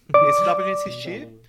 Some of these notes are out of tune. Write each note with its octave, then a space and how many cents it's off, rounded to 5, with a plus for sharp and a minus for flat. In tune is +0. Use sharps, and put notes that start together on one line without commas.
D5 -5 D6 +0